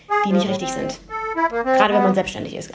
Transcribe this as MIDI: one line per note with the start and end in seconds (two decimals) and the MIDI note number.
0.10 0.23 68
0.30 0.42 53
0.44 0.55 45
0.61 0.90 60
1.10 1.33 69
1.36 1.47 64
1.51 1.61 58
1.65 1.82 60
1.91 2.11 59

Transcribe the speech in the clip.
die nicht richtig sind. Gerade wenn man selbstständig ist.